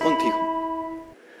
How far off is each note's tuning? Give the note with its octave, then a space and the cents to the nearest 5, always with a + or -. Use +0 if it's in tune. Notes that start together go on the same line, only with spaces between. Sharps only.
E4 -25 B5 +0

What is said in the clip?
contigo.